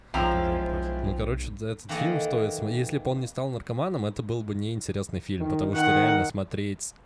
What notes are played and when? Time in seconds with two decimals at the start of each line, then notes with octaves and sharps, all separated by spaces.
0.14 B1 F3 G#3 C#4 E4 G5 A#5 E6
1.89 D#3 E3 A#3 A4 D#5
5.40 D#3
5.75 D#3 F#5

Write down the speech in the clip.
Это уже вопрос. Ну, короче, этот фильм стоит... Если бы он не стал наркоманом, это был бы неинтересный фильм, потому что реально смотреть